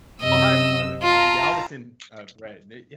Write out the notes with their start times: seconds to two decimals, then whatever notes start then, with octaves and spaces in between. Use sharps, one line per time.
0.22 F#2 C3 D#5 E6
1.03 F4 F5 A5 A#5